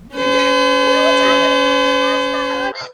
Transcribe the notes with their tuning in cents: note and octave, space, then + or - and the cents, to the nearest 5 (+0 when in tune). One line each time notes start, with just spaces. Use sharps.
C#4 +20 C5 -45